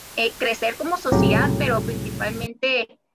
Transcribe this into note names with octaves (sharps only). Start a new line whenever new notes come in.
C2 A2 C#3 F#3 G4 A#5